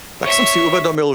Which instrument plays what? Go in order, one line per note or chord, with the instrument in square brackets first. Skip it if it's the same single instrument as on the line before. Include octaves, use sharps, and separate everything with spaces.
[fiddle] C#5 E5